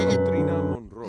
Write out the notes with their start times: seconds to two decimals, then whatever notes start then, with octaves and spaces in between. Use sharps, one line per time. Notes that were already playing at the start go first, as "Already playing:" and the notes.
Already playing: F#2 B4
0.10 F#2
0.38 D3